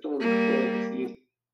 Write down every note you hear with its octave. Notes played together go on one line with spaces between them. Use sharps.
G3 A#3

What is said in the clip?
todo lo que puedo decir.